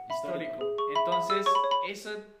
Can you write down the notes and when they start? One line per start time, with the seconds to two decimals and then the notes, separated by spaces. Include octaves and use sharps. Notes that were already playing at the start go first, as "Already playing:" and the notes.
Already playing: F#5
0.10 E5 B5
0.28 E5
0.45 E5
0.61 G#4
0.78 G#4 C#6
0.95 E5 B5
1.12 E5 B5
1.30 G#4 E6
1.46 C#5 C#6
1.55 B5
1.64 C#5
1.71 B5